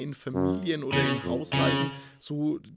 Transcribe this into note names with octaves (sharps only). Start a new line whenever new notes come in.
F#2
E2 C#3
F2
F2 C#3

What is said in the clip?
in Familien oder in Haushalten so